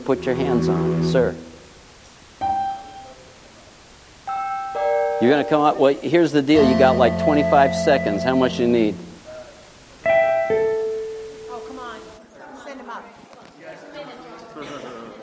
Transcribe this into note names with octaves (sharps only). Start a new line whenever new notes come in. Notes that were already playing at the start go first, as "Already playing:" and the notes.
E2 F#4
G5
G5 E6
A#4 D5 G5
F2 F3 A3 E5
E5 G5
A4